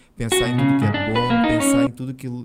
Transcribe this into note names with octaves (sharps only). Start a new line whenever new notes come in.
F#4
B2
C#3
G#2
D4
B4
A#3
D#4
C#4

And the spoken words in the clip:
pensar em tudo que é bom, pensar em tudo que,